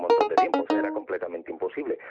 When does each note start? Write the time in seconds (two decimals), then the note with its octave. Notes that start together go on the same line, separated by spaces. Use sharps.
0.10 A#4
0.21 G#4
0.38 F#4
0.54 C#4
0.70 D#4